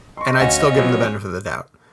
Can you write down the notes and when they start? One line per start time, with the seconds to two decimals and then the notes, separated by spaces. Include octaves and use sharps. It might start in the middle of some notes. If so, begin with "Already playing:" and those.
0.17 D#5 C6 C#6
0.40 D2 C#4 F#4 F5 F#5 G#5
0.77 B2 F3 F#3